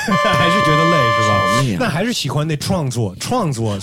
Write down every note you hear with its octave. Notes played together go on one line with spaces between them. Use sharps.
D5 C6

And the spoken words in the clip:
还是觉得累是吧？好累啊！那还是喜欢那创作，创作。